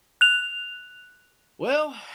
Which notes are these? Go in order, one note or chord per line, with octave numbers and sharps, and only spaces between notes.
F#6 F7